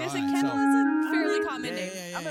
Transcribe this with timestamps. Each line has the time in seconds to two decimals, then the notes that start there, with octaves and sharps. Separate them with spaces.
0.10 C#4
0.48 C#4
0.84 D#4
1.04 D#4
1.22 G#4